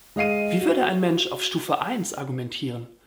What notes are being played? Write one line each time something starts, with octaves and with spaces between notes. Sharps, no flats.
G#3 D#5 F5 C7 D#7
F#4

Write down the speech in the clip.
Wie würde ein Mensch auf Stufe 1 argumentieren?